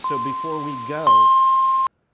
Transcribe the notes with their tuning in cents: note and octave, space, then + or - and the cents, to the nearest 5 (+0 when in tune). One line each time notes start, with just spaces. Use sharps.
C6 -10
C6 +20